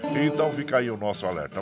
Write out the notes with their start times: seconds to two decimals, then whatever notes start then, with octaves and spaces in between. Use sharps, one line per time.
0.04 D4
0.08 D#3
0.12 D3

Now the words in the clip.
Então fica aí o nosso alerta.